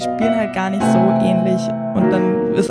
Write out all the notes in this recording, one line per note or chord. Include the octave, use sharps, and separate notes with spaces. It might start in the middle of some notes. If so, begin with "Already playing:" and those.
Already playing: B2 F#3 B3 D5 D#5 F5
E5 F#5
C3 E3 A3 C4 F#5 G#5
D#3 F#3 A#3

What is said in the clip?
spielen halt gar nicht so ähnlich. Und dann ist